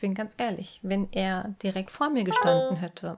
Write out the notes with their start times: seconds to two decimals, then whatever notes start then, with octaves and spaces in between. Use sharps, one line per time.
2.31 A4
2.36 B4
2.41 G#4
2.47 C4